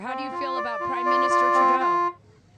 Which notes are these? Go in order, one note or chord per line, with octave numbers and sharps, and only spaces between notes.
C4
F4
D5
F4
D5
F4
C4
F4